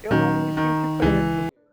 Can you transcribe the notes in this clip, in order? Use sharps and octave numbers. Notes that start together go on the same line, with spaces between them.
A#2 D#3 F#3 C#4 F#4
D#3
C#2 C#3 E3 G#3